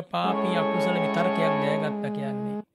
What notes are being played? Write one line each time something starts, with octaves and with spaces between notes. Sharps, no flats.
A2 G#3 C#4 C#5